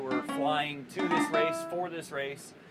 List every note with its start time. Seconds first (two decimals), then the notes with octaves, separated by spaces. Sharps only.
0.11 D4
0.29 C#4
0.99 D4
1.11 D#4
1.17 D4
1.34 E4